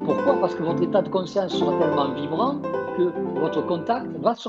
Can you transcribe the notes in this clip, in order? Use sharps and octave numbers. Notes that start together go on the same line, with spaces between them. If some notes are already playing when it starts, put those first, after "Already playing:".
Already playing: A2 G3 B3 D4
C5
B4
F4 A4
D3 A3 C4
E3 G3 C4 G4
F4 A4
A4 C5
B4 D5
A4 C5
E3 G3 C4
C5
G4 B4
G4 B4
E3 G3 C4 G4
F4 A4
G4 B4
B4 D5
A4 C5
E3 G3 B3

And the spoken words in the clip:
Pourquoi Parce que votre état de conscience sera tellement vibrant que votre contact va se